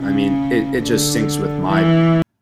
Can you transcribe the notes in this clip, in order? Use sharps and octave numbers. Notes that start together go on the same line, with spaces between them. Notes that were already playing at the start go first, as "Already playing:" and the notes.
Already playing: C#3
D3
E3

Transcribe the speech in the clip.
I mean, it, it just syncs with my